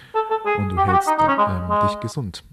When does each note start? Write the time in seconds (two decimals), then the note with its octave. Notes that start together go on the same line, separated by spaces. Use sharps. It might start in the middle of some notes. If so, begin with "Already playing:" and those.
0.15 A4
0.30 A4
0.46 G#4
0.77 G4
0.88 F#4
0.92 G4
1.07 D#4
1.18 D#4
1.28 C#4
1.38 G#3
1.70 G#3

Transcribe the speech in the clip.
und du hältst ähm, dich gesund.